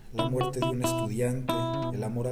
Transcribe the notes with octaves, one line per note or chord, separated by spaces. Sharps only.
C#3 E4
F#4
E4
B2 E4
B2 E4
C#3
B2